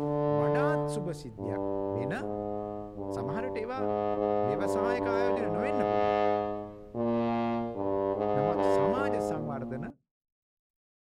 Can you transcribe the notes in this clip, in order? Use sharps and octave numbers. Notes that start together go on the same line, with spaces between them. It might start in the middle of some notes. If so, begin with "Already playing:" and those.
Already playing: D3
G2
G#2
G2
G#2
G#2
G2
G2
G#2
A#2
G2
G#2
G2
G#2
A#2